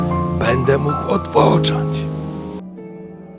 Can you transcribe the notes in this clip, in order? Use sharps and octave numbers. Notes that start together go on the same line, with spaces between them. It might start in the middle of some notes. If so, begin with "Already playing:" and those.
Already playing: F2 D3 F3 D6
C6
C#6
D6
E6
D6
D#2 D#3 G#3 C4 D#4 C#6